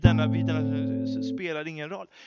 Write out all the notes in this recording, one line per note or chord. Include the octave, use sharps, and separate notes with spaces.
A2 A3 C4